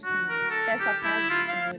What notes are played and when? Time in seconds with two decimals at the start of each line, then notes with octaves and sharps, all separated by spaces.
0.05 F#4
0.30 A#4
0.51 A4
0.80 G4
1.04 E4
1.30 F4
1.49 F5